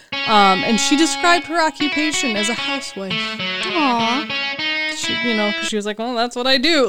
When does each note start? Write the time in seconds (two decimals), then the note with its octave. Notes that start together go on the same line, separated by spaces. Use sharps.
0.13 C#4
1.81 F#4
1.92 E4
2.14 F#4
2.36 E4
2.58 C#4
3.11 A3
3.40 F#3
3.61 A3
3.70 G#3
4.00 A3
4.30 C#4
4.59 D#4
5.04 E4